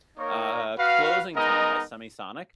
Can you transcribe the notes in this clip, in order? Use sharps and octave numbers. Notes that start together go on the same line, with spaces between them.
A#3 D#4 A#4 C#5
F#4 B4 F5
G#3 B3 D#4 A#4 D#5